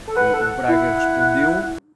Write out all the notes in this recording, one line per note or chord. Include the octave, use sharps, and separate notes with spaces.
A4
B4 F#5
A4
F#5
E4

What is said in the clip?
O, o Braga respondeu,